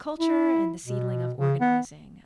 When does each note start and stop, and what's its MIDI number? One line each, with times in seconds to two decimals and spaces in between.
0.20 0.73 64
0.84 1.32 47
1.37 1.55 49
1.61 1.79 59